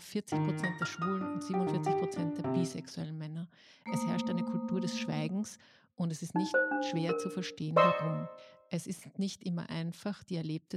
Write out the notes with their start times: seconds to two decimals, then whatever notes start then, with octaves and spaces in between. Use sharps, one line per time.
0.32 D#3
0.64 A#6
0.82 F6
1.02 D#6
1.21 D4
1.54 G4
1.67 D#3
1.86 G4
2.16 D4
2.44 C3
3.86 A3 A#3 C5 D#6
6.36 D#4
6.54 C5
6.71 D4
7.09 A#4
7.76 C5 D5 D#5 C6 C#6 E6